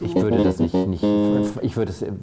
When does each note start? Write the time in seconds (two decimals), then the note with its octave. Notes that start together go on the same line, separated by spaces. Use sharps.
0.15 F#2
0.30 A#2
0.38 G#2
0.44 F#2
0.59 E2
0.74 F#2
1.03 G#2